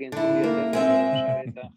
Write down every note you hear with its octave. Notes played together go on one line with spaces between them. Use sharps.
D3 E4
A#3
G#3 C4 E5